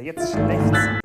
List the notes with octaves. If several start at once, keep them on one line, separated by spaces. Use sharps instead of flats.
E4 F4
G#1 E3 A3
G#1 D2 A#2
E6 F#6 G#6 A6 B6